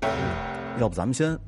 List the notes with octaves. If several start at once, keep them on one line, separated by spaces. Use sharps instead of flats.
F1 C2 A3 C#5 E5 G5